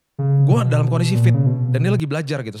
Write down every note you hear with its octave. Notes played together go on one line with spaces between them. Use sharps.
C#3
B2
A#2
C#3
B2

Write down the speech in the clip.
gue dalam kondisi fit dan dia lagi belajar gitu.